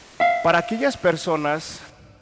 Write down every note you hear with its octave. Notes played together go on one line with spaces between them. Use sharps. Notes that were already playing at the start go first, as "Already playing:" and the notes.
E5 F5